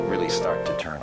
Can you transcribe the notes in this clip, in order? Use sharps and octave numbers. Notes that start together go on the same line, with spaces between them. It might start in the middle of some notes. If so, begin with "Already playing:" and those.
Already playing: C3 F3 A3 A#4
A4
A#4
D5
C5
D5